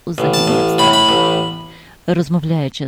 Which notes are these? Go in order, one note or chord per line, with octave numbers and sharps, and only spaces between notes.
A1
A5
A1
A2 B5
B5
A1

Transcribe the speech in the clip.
у Західній Австралії. Розмовляючи